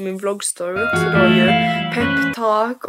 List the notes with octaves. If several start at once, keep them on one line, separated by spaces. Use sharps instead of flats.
D#5 F5
E3 F#4 G#4
G3 A3 E4 F4
F5
C#4 B4 C5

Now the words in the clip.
min bloggstory också då ju Mm. peptalk